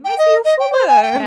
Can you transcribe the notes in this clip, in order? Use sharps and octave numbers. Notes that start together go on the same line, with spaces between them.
G5
D#5
D#5
G5
C5
G#5
G5